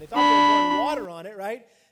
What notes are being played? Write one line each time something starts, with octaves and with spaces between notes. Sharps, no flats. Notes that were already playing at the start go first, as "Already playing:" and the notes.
D4 B5